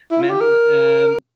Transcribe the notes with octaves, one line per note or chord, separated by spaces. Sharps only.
E4
F4
G4
A#4